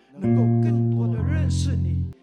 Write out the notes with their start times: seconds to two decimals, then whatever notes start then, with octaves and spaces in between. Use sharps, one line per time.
0.24 A#2
1.18 F1